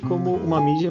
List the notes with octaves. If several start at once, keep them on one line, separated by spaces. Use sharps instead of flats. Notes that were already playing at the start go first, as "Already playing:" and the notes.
C3
F2
G#5